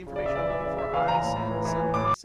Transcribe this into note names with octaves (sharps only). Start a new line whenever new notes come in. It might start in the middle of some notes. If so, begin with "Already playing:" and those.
C#3
D5
C#3 E5
E3 D5
E3 E5
C#3 D5
C#3 E5
E3 F5
E3 A#5
A2
A2
E3
E3
A2
A2 D6